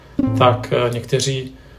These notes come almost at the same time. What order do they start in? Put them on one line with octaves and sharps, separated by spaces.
C#4 C4 A2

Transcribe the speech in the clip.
tak eh, někteří